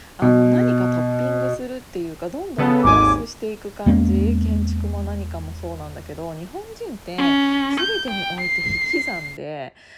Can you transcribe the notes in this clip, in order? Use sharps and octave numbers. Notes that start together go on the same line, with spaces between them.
B2
C#3 B3 A4
G#1 D#2 G#5 D6
E2 G#3 A#3 C#4
C#4
G6
G5
C7